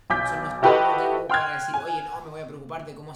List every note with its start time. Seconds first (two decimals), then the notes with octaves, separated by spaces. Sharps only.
0.10 B1 G#5 D6 G6 B6
0.62 E4 F#4 G4 A4 B4 D#5
1.30 G5 C6 F6 F#6 G#6
1.74 G#5